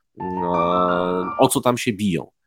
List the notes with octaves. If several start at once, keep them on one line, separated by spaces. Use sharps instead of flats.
A5
A#5
D6
E6
F6
D6